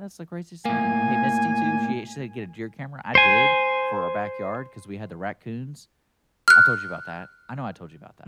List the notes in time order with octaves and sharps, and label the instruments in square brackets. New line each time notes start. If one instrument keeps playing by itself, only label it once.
[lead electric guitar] A2 A#3 [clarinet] G#5
[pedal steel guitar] C5 G#5
[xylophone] F6 F#6